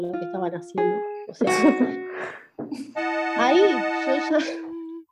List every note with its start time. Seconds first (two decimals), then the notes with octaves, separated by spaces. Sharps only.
0.13 F4
0.78 G#4
1.47 F#4
2.96 E4 D#5 F#5 A5